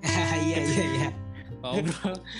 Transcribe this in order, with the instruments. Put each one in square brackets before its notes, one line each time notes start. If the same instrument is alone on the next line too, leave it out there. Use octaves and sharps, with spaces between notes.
[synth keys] G2 [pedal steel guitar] E4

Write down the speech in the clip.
iya iya iya. Ngobrol